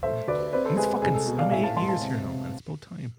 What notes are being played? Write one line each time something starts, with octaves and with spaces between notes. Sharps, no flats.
A3 C5 E5
D2 B4 D5
C4 B4 D5
A4 C5
G#3 G#4 B4
C2 G#4
A4
B2
D5 F5
A2 E5 G#5
F5 A5
G#3 A5 C6
F5 A5
C3
C3